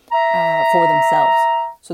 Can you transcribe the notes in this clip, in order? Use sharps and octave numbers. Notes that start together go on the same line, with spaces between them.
E5 A#5